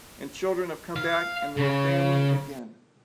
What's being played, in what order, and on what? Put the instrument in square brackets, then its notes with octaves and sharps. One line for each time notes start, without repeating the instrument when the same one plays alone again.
[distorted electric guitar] F5
C#3